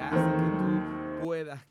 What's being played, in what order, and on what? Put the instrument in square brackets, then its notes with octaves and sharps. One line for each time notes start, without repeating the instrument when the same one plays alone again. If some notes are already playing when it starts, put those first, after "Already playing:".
Already playing: [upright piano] D#2 D#3 A3
[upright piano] D#2 D#3 A3 C4 [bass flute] E3
[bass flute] E3
G3
F#3